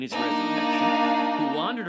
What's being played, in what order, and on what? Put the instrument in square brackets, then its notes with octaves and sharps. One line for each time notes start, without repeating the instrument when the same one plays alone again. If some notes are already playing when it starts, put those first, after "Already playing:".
[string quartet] A#3 D4 D#4